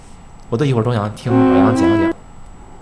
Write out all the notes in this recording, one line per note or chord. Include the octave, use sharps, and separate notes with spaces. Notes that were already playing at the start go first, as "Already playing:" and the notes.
C4 F#4
E4